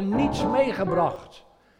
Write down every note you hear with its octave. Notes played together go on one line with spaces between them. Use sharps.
C#2 A#3 C#4 D#4 G5 A5
B3 C#4 D4 A4
F#4 C5 C#5